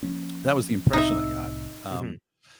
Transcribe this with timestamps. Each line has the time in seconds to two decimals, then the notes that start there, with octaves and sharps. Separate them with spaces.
0.03 F3 A#3 C#4
0.93 C2 A2 C4 D#4 E5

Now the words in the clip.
that was the impression i got um Mhm.